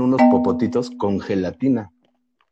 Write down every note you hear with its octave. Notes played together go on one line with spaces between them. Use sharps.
B3 D#5 G5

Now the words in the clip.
unos popotitos con gelatina